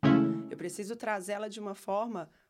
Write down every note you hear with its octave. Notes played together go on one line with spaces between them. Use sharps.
C#3 G#3 A3 C#4 E4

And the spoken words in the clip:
Uhum. Eu preciso trazê-la de uma forma